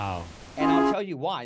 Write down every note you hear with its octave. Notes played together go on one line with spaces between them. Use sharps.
C#4 E4 F4 G#4